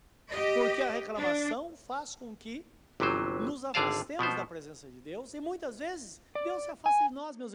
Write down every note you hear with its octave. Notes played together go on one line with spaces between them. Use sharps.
G4 D#5
D4
G1 C3 E3 F#3 C5
G#1 D3 G#4 D5 F5 A5
B2 F3 B3 C5
D5
G#5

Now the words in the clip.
Porque a reclamação faz com que nos afastemos da presença de Deus e muitas vezes Deus se afasta de nós, meus